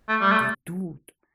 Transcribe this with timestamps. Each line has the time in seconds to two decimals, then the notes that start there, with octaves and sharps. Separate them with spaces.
0.09 A3
0.21 G3
0.31 A3